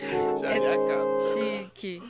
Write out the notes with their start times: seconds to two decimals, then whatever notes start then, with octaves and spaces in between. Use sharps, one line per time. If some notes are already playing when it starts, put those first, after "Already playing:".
Already playing: D#3 G#3 C#4
0.12 F#4 A4
0.45 G#4 C5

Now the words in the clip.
Já É- vi a capa. Chique.